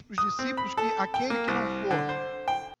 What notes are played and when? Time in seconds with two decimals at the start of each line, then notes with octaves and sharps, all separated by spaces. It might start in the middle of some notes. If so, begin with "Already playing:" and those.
0.18 D#6
0.39 C4
0.57 B5
0.77 A4
1.14 G5
1.30 A#3
1.48 C2
1.91 D3
2.09 C5
2.48 G5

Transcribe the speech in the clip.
para os discípulos que aquele que não for